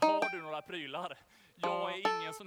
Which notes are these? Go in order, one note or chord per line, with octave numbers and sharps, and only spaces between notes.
D#4
G5
F3
A4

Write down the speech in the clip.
har du några prylar? Jag är ingen sån